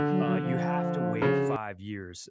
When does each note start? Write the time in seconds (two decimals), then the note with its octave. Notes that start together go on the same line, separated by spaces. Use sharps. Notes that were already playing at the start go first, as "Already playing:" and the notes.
Already playing: D3
0.10 F#3
0.26 F#3
0.42 F3
1.22 C#3